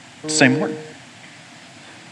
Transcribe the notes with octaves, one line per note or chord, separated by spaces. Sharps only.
D#3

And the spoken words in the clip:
Same word.